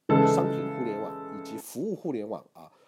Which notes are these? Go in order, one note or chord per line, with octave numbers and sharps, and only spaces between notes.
C#3 E3 G#3 A4